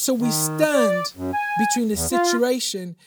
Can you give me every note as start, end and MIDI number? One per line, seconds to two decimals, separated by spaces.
0.20 0.63 51
0.71 1.05 74
1.17 1.31 42
1.33 1.76 80
1.94 2.06 40
2.12 2.37 65